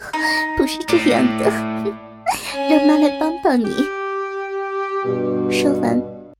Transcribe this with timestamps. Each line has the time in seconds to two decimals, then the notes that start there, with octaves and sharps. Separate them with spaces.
0.13 D#4
0.89 A2 D5
2.51 C#4 G#5
3.65 G4
5.05 G2 B2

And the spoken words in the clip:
不是这样的，让妈来帮帮你。说完，